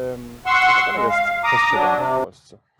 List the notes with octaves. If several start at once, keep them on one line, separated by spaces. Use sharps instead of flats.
F#5 C6 C#6 E6
G#3
F5
A#5 D6 D#6
F#3 D4
C3